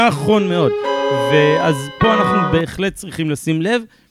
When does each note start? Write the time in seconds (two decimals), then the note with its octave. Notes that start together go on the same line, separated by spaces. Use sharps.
0.17 G#4
0.84 C#4 C5 B5
2.01 D3 F#3 B3 F#4 B4 D#5